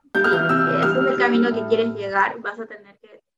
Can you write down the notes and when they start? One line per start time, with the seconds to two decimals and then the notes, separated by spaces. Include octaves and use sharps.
0.15 G3 G6
0.24 F6
0.32 E3 G6
0.49 C3 E6
0.67 E3
0.83 G3 F6
1.01 G3
1.17 G3
1.34 G3
1.51 A2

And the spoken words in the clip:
sí, ese es el camino que quieres llegar, vas a tener que